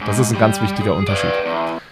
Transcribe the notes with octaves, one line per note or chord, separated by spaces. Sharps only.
G#2
G3
G#4
B4 D5
E2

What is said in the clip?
Das ist ein ganz wichtiger Unterschied.